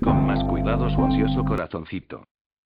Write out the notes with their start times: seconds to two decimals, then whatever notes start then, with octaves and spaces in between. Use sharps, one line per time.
0.02 A#3
0.06 G1 G2 D3 C4
0.98 C4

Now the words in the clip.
con más cuidado su ansioso corazoncito.